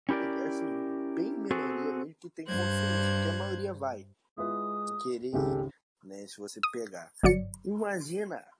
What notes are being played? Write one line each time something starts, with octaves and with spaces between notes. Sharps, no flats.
C#4 E4 G4 A#4 D5
C4 F#4 G#4 A4
G2 C5 F#6 G#6
G#3 E4 F4 B4 D#6
G#1 C#2 C#3 G#3 G4 A4
D#6
G1 F#3 D5 C#7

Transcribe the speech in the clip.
assim, bem minoria mesmo, que tem consciência, porque a maioria vai querer ir, né, se você pegar. Imagina